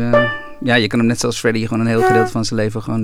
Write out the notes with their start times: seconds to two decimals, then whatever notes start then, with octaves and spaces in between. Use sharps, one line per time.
0.13 D5
1.99 F#4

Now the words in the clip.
eh, ja, je kan hem net zoals Freddy gewoon een heel gedeelte van zijn leven gewoon